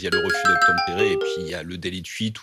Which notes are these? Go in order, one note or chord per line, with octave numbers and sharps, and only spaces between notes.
G#4 F6 G#6
F5 F6 G#6
E6 G6
F5
E6 G6
G5
G4
A#4